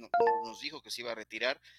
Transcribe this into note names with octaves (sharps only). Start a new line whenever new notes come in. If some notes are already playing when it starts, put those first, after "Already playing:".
F5
A#4
A5